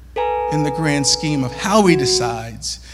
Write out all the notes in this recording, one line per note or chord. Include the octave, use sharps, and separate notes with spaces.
A4 B4 G#5 A#5
F#4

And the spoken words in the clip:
in the grand scheme of how he decides